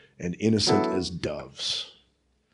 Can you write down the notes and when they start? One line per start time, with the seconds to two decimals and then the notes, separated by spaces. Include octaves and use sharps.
0.67 F#3 B3 E4 A4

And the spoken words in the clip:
and innocent as doves.